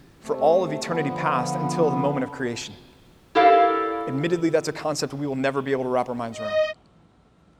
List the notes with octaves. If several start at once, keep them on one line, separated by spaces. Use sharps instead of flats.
C3 A3
D3 F3 B3
E4 G4 A4 A#4 D5 F5
D#5